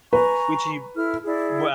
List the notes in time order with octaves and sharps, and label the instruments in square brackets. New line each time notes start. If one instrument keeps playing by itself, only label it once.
[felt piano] B4 [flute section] G#5 A#5 C#6
[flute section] E4 A4 F6
E4 G#4 D5